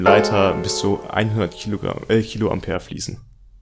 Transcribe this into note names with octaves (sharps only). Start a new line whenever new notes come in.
G#3 F#4 A4 C5 C#5 F5